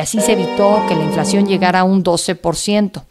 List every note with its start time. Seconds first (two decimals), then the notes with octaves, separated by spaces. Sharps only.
0.17 G3 B3 A#4 D#5
0.73 F2 A5 C#6